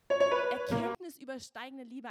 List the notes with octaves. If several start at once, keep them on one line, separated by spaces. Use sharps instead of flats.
C#5
C#5
B4
A#3